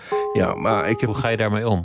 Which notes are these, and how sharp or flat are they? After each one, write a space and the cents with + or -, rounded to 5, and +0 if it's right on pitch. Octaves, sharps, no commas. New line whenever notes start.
G#4 +0 G5 +0 C6 +0
G#4 -40 G#5 +0 D#6 +5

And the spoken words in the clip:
Ja, maar ik heb... Hoe ga je daarmee om?